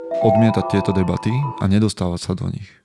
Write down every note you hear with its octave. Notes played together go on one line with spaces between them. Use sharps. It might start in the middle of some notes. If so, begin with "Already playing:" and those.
Already playing: E4 G4 B4
E5
G5
A5
B5
F4 A4 C5 D6
A5
B5
A5
C6
B5
A5
E4 A4 B5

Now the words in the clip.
odmietať tieto debaty a nedostávať sa do nich.